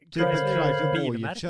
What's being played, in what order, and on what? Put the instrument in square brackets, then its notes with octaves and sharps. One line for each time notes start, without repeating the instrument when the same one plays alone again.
[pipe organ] D3 A#4 C5 C#5 F5 B5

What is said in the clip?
Typ en Chrysler. Voyager.